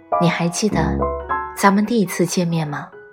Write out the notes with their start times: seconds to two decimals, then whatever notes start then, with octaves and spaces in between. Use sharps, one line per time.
0.12 D#5 F5 G#5 B5 D6
0.71 C#2
0.99 B4 E5 C6
1.29 A5 C6 E6 G#6